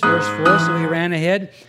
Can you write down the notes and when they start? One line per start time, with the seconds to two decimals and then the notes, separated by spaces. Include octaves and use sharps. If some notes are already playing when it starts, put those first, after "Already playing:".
0.03 G#2 D#6 F#6
0.45 E3 D#6 F#6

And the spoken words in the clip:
Verse 4 So he ran ahead,